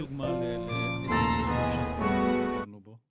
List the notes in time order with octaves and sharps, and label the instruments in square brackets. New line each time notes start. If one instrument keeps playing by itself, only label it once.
[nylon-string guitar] F3 [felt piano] F4 D5
[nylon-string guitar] A#2 C#3 F3 [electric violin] D6
[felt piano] G#1 D#2 A6 [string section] A2 A4 E6 [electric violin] A#5 C6
[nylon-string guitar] B2 D3 E3 [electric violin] B3 [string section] G#4 D#5
[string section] G3 B3 F#4 [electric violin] A3 [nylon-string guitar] G#4 C#5